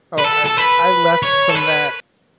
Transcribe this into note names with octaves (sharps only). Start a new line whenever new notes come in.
B4
A4
A4
B4
C#5
A4
B4